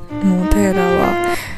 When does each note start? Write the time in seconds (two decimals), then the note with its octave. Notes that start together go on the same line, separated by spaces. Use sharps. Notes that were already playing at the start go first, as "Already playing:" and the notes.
0.10 D4
0.41 D#4
0.73 G4
1.03 F4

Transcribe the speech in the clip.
もうテイラーは、